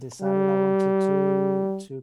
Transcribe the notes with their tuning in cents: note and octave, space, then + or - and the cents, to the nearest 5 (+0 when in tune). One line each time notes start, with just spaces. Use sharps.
G3 -25